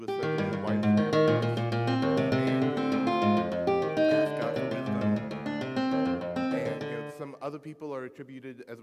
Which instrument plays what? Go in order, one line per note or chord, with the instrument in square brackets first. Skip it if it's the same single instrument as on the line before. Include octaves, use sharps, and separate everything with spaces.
[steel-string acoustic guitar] G4
D#3
G2
G2
G#2
G#2
D#3
D#3
A#2
A#2
A#2
A#2
C4
D#2
C3
C3
D3
D3
C4
D2
F4
G#2
F2
F2
G4
D#3
D#4
D3
D4
D#2
C3
C3
G#2
G#2
D2
D2
D4
C3
C4
D#2
F2
F2
C4
D#2
D3
D3